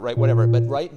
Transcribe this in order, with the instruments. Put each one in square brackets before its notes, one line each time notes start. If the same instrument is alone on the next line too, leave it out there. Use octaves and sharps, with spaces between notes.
[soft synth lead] A#2